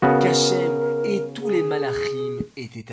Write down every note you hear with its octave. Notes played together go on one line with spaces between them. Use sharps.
C#3 B3 F#4 A#4
G#4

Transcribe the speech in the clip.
qu'Hachem et tous les malachim étaient